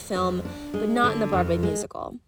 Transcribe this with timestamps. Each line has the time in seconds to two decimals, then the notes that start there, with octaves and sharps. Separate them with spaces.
0.16 F2
0.45 D4
0.74 G#3
1.04 D3
1.33 F2
1.63 G#3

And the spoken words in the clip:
film, but not in the Broadway musical.